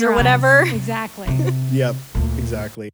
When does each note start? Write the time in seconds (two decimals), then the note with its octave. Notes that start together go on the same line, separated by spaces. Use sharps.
0.18 C3
1.27 C3
2.15 D2 A#2